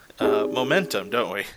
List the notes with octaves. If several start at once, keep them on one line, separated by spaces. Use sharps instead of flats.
C4 D#4 E4 G4 G#4 D5